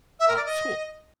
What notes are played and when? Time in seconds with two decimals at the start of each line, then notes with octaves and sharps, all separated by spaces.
0.20 E5
0.28 A#4
0.37 D5
0.45 D#5